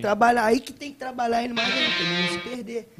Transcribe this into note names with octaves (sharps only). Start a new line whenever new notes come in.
A#3
G3
E4
D#4
F3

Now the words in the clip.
trabalhar. Aí que tem que trabalhar ele mais ainda, para ele não se perder.